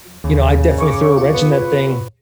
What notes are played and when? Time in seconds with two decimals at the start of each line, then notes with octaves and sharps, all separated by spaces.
0.24 D#2 C#3
0.78 C#5 C#6 D6
1.17 F4
1.34 B3
1.52 B4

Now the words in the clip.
you know, I definitely threw a wrench in that thing.